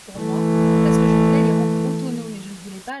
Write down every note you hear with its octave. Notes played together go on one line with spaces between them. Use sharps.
E3 A3